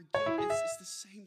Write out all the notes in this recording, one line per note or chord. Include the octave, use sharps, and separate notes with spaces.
C#5
E4
G#4
E5